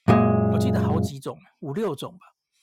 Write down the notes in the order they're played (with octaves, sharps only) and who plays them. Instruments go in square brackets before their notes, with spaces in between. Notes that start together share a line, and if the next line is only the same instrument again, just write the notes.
[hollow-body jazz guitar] F#2 A#2 G#3